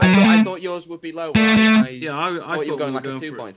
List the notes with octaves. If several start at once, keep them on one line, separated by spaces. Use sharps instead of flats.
F#3
G3
A3
A3
A3